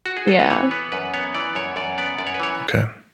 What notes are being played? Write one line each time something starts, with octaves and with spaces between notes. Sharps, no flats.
F#4
G#4
A4
B4
E3 C#5
B3 B4
F#2 B4
B3 C#5
E3 D5
F#2 C#5
F#2 D5
B3 D5
F#2 D5
C#5
B4
E3 C#5